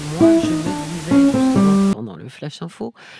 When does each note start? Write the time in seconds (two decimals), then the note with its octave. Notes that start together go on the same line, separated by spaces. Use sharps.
0.20 E4
0.43 D#4
0.66 D4
1.11 C#4
1.34 C4
1.56 G3